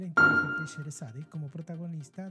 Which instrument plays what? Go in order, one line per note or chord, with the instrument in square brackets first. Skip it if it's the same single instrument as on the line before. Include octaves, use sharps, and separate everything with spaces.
[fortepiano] F6